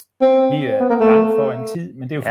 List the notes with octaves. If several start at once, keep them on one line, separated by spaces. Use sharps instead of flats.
C4
B3
A#3
A3